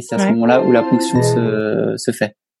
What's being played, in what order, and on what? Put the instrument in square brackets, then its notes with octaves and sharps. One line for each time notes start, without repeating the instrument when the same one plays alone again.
[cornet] A#4
[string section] C4 F4 C5 [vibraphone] A4 [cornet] A5
[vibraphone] E4
[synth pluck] B2 A#6 [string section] E3 G#3 [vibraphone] G#4